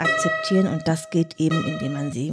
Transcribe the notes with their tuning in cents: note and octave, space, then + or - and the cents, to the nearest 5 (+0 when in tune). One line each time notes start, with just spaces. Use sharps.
D#5 +45
D#5 +20